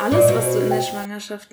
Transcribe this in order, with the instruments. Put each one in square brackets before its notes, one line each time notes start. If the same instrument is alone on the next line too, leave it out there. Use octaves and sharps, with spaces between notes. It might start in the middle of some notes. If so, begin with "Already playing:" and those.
Already playing: [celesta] C5
[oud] A#2
[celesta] D#5
[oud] B2
[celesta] C5
G5